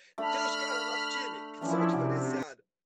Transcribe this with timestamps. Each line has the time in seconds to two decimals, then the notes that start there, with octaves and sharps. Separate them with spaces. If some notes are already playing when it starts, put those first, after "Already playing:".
0.18 A3 D4 A5 B5 F6
1.61 E3 F3 A3 C#4 D4 E4
1.93 C3 F#4 D6